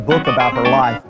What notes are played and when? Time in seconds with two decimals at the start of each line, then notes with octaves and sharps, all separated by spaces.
0.11 D#3 F#3 B3 C4 F#5
0.25 F#4 D5 D#5
0.40 G#4 C5 D5 G#5
0.52 C4 A#4
0.65 A3 D4 C#5 G5 A5
0.83 D4 B4 F5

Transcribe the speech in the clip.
book about her life.